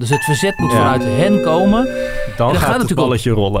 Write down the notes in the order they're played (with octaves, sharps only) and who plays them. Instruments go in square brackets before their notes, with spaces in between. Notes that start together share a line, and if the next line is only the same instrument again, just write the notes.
[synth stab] A5
[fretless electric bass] B2 [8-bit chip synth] G#5 [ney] C6
[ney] G#4 [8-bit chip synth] C5
[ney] D5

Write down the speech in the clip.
Dus het verzet moet Ja. vanuit hen komen. Dan en gaat, het balletje rollen.